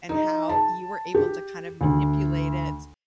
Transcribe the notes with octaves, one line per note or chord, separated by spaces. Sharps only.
D#4
A5
G4
D2